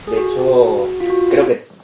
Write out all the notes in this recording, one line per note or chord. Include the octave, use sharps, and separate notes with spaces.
G#4
F#4
F4
F#4